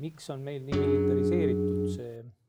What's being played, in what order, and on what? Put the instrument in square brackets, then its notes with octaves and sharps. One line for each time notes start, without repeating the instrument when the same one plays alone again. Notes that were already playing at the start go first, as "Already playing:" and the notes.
[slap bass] F#2 F#3 [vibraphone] D4 G#4